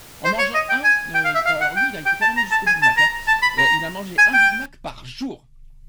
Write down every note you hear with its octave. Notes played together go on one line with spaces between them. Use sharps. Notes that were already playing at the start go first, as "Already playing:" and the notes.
C5
C#5
D#5
G5
G#5
G5
F5
E5
F5
F#5
G5
G5
A5
A#5
A5
G#5
A5
A#5
A5
B5
A#5
G#5
G5